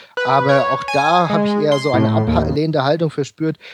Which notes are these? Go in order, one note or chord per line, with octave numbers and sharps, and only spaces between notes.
B4
C#5
G#5
G#3
C6
A2
D#2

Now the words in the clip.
aber auch da habe ich eher so eine ablehnende Haltung verspürt.